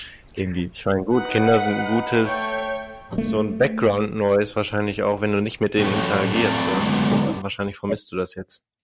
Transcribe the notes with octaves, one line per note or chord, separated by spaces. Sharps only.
D#4 B4 F#5
A3 C#5 G5
A3
F#2 A2 A3 C#4
C4 F4 D5
D3 G#3 B3